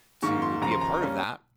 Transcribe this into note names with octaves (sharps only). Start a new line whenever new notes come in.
G#2 D#3 A#3 C#6
C6
D#2 C#3 F3 A#5
C6
A#5
G3 A#3 C#4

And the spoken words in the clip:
to be a part of that